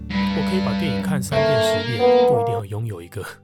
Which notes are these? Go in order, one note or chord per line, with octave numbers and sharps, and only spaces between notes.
G2
A3 A#3
B3
A#3